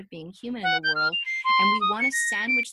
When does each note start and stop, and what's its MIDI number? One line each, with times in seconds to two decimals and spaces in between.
0.63 0.77 78
0.84 0.92 91
0.95 1.08 89
1.13 1.23 101
1.26 1.41 96
1.44 1.79 84
1.81 1.92 87
2.00 2.08 97
2.12 2.45 94
2.48 2.61 98